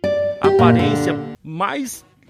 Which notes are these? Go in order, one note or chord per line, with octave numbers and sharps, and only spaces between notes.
D5
G4
A#2
D3